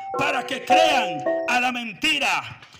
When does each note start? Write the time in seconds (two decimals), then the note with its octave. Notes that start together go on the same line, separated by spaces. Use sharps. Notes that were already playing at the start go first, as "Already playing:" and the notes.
Already playing: G5
0.14 F#4 B4
0.70 E4 G4 C5 F#5
1.26 E4 G4 B4 E5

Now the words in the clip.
para que crean a la mentira,